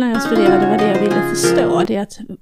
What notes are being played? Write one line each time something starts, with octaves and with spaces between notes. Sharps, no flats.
C#4
D#4
F4
C#3 F#4
C#5
F3 G#3 D#5
C5
C#3 G#4
F3 G#3 A#4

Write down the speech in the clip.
när jag studerade, det var det jag ville förstå, det är att